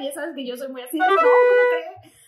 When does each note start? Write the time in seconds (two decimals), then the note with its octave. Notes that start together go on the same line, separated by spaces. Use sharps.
1.01 F#5
1.08 G4
1.16 E5
1.24 B4